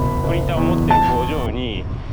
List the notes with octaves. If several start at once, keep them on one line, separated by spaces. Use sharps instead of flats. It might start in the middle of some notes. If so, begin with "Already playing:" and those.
Already playing: F#1 B2 B5
F#1
E2
A5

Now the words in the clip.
プリンターを持ってる工場に